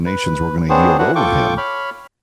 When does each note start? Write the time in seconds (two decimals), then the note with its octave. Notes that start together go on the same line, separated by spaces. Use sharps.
0.06 B4
0.69 B3 C4 D4 G#4 C5 C#5
0.99 D4 E4 F#4 B4 C#5 F#5
1.15 F4 A4 G5 C#6 D6
1.58 C#5 B5 F6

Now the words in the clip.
nations were going to yield over him,